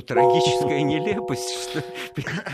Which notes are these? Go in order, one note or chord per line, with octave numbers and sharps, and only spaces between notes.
F#4 B4 F5 G#5 A#5